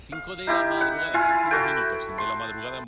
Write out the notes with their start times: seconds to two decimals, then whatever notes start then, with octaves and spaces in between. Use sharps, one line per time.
0.12 F5
0.47 D#4 E4 G4
0.81 F#5
1.14 E4 F4 F5 G#5
1.51 F#4 A4 G5
2.18 C6